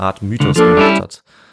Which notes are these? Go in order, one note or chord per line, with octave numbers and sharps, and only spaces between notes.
C#2 D3
F3 A#3 D4 A4
G3 C#4 E4